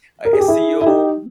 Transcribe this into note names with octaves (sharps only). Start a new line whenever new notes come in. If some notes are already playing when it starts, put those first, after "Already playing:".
A#4
G#4
G4
E4 G#4
E4
D#4 G4